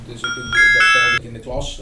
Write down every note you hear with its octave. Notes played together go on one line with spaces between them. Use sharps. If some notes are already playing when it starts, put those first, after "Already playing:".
F6
F6 G#6 C7
E6 F#6 C#7 E7